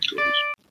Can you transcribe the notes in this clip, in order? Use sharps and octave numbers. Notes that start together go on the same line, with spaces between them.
D5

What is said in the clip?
Hm,